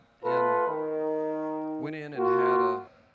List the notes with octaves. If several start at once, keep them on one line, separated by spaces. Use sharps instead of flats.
A3 F4 A4 B4
D#3
A#3 F4 F#4